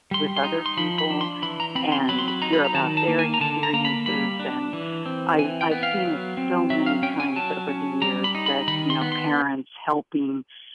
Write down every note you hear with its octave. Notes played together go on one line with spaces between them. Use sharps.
G3 C6
C6
D#4
C6
F3 B5
B5
D4
C6
E3 B5
A#5
C4 B5
C6
F#3 B5
C6
B5
D#4 A#5
B5
A#5
D#3 A5
A5
A#3
G#5
A#5
D3 A5
A#5
A#3 A#5
B5
G3 B5
D4
E3
C4
E3 G#5
G5
B3
F5
F#3
C4
F#3 E5
F5
C#4 G5
G#5
F#3 A5
C#4
G3 A#5
B5
D#4
B5
D#3 B5
C6
B3
C6